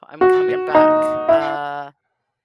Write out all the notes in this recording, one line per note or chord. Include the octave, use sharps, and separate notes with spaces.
F#4
D#4
E4